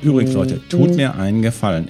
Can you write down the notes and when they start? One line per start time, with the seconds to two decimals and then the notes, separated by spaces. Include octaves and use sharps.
0.08 C3
0.72 F3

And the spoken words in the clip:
Übrigens, Leute, tut mir einen Gefallen.